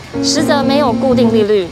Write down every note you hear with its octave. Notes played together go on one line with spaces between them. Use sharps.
A#2 A#3 C#4
A#2 C4
A#2 A#3
A#2 C4
A#2
A#3